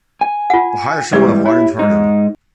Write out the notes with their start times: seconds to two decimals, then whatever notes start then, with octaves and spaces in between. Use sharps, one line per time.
0.21 G#5
0.50 F4 F#5
1.13 G#2 E3 G3 G4 D5
1.46 E4 C#5
1.79 G#2 D#4